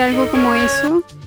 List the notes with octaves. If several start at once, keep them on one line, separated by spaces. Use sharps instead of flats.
D#4 A4
C#4 A#4
C#5